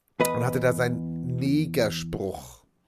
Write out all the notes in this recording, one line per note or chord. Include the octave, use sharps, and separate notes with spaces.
E2 B4 D#5